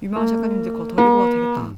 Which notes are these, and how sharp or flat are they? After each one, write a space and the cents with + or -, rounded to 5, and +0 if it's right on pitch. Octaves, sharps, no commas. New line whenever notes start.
A#3 -35
A#3 +45